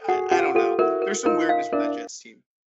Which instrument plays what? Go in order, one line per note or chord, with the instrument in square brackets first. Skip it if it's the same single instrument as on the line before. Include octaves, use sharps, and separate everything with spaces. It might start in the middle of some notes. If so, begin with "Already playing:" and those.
Already playing: [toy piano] A4
[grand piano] F#4 G#4 [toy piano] F#5
[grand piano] F4 G4 [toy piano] F#5
[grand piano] F4 G4 [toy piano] A4
[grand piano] E4 F#4 [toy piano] A#4
[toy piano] A#4
[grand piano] D#4 F4 [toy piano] A#4
[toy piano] F5
[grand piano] D4 E4 [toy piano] A#4